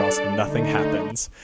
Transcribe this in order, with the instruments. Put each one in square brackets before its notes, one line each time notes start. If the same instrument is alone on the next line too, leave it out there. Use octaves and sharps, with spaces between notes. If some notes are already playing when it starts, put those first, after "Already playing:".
Already playing: [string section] G3 D4 A4 D5
D3 A3 D#4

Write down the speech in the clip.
else nothing happens.